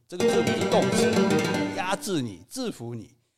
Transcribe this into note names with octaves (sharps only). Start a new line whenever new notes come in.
A#3
C4
A#3
A3
G3
F3
G3
A3
A#3
A3
F3
G3
D#3
G3
F3
D4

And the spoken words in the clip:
这个制服是动词。哎，压制你，制服你，